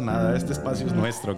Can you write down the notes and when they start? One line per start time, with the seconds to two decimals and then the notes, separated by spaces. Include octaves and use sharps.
0.09 D#1 F3 C4
0.44 D2
0.63 G2
0.84 A1 F3